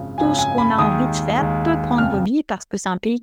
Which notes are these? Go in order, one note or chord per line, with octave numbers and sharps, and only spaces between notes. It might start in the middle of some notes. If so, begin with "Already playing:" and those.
Already playing: G#1 F#2 C#3 F3
G#1 F#2 C#3 F3 G#5
G#5
B5
D#2 D#3 G#3 D#6
D#2 D#3 G#3
F1 F2 C#3 F6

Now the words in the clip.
tout ce qu'on a envie de faire peut prendre vie parce que c'est un pays